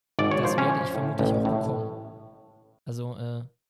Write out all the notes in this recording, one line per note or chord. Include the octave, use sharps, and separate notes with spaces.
G#1 D5
C#5
F3 C5
C#4 C#5
F3
A2
A1
A2